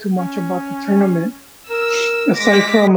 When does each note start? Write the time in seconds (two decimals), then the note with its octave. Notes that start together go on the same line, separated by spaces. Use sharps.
0.18 C#4
1.69 A#4 E6
2.35 G#3 D6 A#6 B6